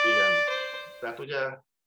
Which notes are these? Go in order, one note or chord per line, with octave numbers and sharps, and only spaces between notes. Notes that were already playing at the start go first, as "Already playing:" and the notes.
Already playing: D5
C5